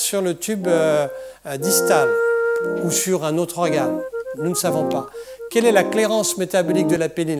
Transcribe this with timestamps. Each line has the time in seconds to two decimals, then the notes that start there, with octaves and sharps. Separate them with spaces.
0.58 G3 C4 D#4 C5
1.59 F3 C4 F4 A#4
2.60 F3 G#3 D4
3.61 F3 C4 D#4 C5
3.78 C5
3.95 C5
4.12 A#4
4.24 C5
4.37 A#4
4.50 G#4
4.62 A#2 F3 C4 F4
4.79 G4
4.96 G#4
5.13 A#4
5.25 C5
5.38 A#4
5.51 F4
5.63 G3 C4 D#4 F4
6.64 D#3 G#3 D4 D#4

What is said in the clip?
sur le tube euh, distal? Ou sur un autre organe Nous ne savons pas. Quelle est la clairance métabolique de l'apéline